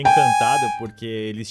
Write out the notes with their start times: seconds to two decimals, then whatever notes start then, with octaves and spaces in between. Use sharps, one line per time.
0.05 G5 G#5